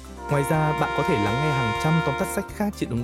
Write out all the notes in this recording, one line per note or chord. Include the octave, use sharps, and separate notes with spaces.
F4 A#4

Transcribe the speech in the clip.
Ngoài ra, bạn có thể lắng nghe hàng trăm tóm tắt sách khác trên ứng